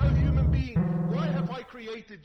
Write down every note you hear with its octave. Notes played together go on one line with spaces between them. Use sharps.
E1 C#2 D#3
E3 F#3